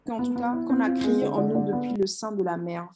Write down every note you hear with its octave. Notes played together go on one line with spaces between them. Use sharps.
B3
B3
E4
C4
F4
G#3
D3
D3
D3
B3